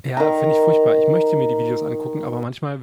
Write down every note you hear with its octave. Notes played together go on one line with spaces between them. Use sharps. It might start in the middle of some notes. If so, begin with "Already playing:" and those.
D#3 A#5